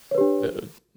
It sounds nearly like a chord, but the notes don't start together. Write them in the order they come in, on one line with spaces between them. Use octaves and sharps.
C#5 B4 G4 D4